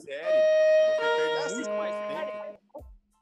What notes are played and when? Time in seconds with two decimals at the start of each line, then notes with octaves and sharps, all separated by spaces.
0.24 D#5
1.00 A#4
1.62 G#3